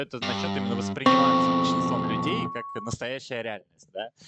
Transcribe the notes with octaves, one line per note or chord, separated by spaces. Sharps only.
G2
F2 B2 C4 C#6